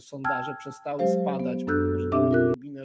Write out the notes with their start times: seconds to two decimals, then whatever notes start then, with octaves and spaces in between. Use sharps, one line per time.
0.24 G5 A5 E6 F6 G#6
0.99 F#3 G#3 G4 C5 F5
1.40 B3
1.67 F#2 D4 A4 E6 F#6 G6
2.12 B2 C4 D4 G4 E5 D6
2.31 F4 A#4 F#6